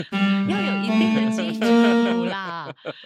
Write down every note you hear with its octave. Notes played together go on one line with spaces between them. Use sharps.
G3
G3
A3
A#3